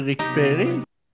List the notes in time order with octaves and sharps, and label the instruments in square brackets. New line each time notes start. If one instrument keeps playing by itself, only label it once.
[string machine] C3 F#3 B3 [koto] D#4 G4